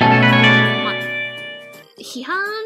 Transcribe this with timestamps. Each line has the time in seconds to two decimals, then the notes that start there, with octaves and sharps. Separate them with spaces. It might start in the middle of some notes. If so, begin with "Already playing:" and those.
0.01 B2 A3 C#4 A4
0.12 A4
0.23 B4
0.33 C#5
0.44 D5